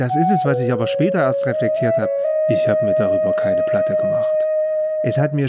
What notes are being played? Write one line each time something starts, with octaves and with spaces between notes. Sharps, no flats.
F#5
B4
C#5
C#5
D#5
E5
C#5
D#5